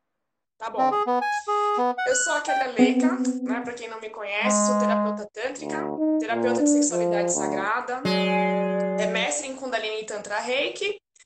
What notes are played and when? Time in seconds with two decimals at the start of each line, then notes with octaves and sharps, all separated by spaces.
0.78 C4
0.92 G#4
1.07 B3
1.21 G#5
1.48 G#4
1.78 B3
1.98 F#5
2.11 F#6
2.48 G5
2.79 B3 C4
4.43 G#3
5.60 D2
5.98 D#4
6.31 A#2
6.60 D4
6.91 F3
7.34 D2
8.05 F#3 G#3 D5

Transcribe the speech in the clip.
Tá bom. Eu sou a Kélia Leca, né? Para quem não me conhece, sou terapeuta tântrica, terapeuta de sexualidade sagrada, é mestre em Kundalini Tantra Reiki